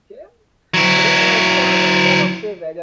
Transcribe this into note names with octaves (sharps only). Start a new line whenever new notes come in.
F#3 E4